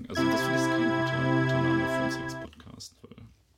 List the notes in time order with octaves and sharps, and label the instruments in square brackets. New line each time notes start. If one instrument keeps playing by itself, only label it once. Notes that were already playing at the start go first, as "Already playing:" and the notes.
[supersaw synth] C3 E4 G#6